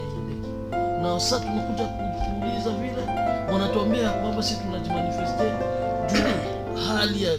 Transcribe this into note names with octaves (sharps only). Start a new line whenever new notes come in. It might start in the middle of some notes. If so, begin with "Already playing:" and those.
Already playing: A3 B4
A2
C4
F3 F5
A3
A2
G5
C4 F5
G5
A2
F5
A2
G5
G3 F5
C4
A2
G5
F5
B3 E5
D5
A2
B4
C5
A2
D5
F5
G3 E5
B3
A2
G5
C4 F5
F5
B2
D5
B2
C5
A3 F5
E5
C4
E5
D5
B2
G4
A3 F4
A2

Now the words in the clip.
haiendeki. Na sasa tunakuja kuuliza vile wanatuambia kwamba si tunajimanifeste juu hali ya